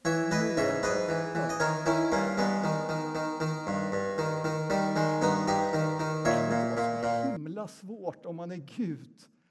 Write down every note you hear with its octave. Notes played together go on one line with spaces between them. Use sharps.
E3 C#5 E5
E3 B4 D#5
G#2 C#5 E5
G#2 B4 D#5
E3
E3
D#5
D#3 A#4 C#5
D#3 C#4 E4
G2 A#3 C#4
G2 G#3 B3
D#3
D#3
D#3
D#3
G2
G2
D#3
D#3
D#3 G3
D#3 G#3
G2 B3 D#4
G2 D#4 G4
D#3
D#3
A#2 C#5 E5
A#2
A#2
A#2